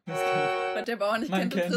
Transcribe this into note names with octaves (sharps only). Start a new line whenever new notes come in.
F#4 A#4 C#5 F#5 G5 E6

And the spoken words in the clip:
Das kennen wir. Was der Bauer nicht Man kennt, kennt's.